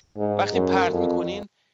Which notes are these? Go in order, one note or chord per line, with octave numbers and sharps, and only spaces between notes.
G#2
F#2
F2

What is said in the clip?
وقتی پرت می‌کنین